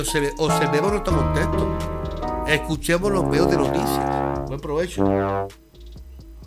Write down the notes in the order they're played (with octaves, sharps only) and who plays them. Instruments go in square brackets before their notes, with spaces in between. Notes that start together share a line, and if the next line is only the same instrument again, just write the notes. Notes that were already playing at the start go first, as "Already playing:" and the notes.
[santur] A#5
[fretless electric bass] E3 [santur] C#4 A4 C#5 [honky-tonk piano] D#5 F5 G#5
[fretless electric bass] D#2 [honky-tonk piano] D#3 E4 [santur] D#4 C5
[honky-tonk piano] E3 F#3 G3
[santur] B3 D#4
[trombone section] C#2
G2